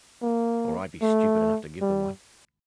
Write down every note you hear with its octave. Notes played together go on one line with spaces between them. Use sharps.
A#3
A3
G3